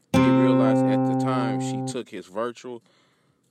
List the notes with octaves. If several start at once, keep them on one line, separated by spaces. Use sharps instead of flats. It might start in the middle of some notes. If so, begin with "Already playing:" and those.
C3 C4